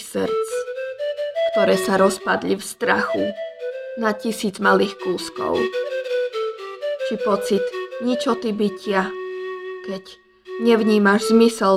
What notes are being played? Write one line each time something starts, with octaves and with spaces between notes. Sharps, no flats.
A4
B4
B4
C5
D5
D5
E5
E5
F#4
F#4
G4
B4
E5
D5
E5
B4
C5
B4
G4
F#4
E4
F#4
F#4
B4
D5
C5
C5
B4
A4
G4
D5
C5
B4
A4
B4
B4
F#4
C5
D5
F#4
F#4
F#4
F#4
A4